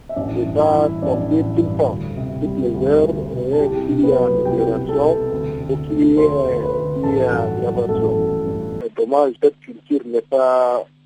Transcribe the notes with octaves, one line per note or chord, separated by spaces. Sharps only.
E5
A1 D4 D5
G2
E4 E5
E3
A1 D4 D5
A1
G2
D2
C3
G3
D2
D2
C3
A5
C2 G4 G5
C3
B3 B4
F#3
C2 G4 G5
C2
A4 A5
C3
D2
D3
A3
D2 C5 C6
D2
B4 B5
D3
A1 A4 A5
G2 F#4 F#5
F#3
A1 A3 A4
A1
G2